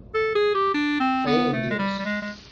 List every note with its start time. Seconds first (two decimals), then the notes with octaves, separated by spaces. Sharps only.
0.14 A4
0.35 G#4
0.54 G4
0.74 D4
1.00 C4
1.26 B3
1.53 A3
1.70 G#3
1.79 G3
1.99 G3
2.05 G#3
2.22 G#3